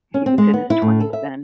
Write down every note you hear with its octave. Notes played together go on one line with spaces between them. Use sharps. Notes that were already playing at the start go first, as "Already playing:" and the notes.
C#4
C4
G#3
B3
E4
A2
A4
E5